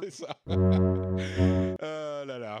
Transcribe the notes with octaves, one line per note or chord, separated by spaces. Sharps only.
F#2
F#2